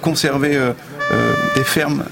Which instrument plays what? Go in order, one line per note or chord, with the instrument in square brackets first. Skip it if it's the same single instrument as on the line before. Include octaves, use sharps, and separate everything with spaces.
[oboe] D5